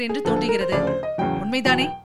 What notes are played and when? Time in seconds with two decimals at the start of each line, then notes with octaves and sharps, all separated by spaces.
0.09 G#4
0.25 D2 D3 F3 A4
0.36 A4
0.49 A#4
0.61 C5
0.72 D2 C#3 F3 D5
0.87 C5
1.03 D#5
1.18 E2 C#3 F#3 G5
1.65 E2 B2 F#3 G5
1.81 G5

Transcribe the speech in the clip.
என்று தோன்றுகிறது. உண்மைதானே?